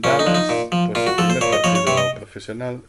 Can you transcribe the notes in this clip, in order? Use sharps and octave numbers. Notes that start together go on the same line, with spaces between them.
A#2 C#4
D#4
F3
D#4
A#2
F3
A#2 F4
F#4
F3 A4
C5
A#2 C#5
D#5
F3 C#5
C#5
C3 C#5
D#5